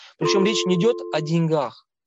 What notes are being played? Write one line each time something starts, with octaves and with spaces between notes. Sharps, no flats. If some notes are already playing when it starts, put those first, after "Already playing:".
F4 A4 C6